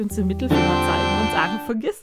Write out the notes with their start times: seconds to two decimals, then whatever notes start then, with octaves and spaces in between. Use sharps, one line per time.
0.11 E2 G3
0.51 D3 C4 D4 F4 G5